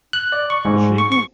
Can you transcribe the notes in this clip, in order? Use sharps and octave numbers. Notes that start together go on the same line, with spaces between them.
F#6
D5
C#6
G#2
C#6
C#6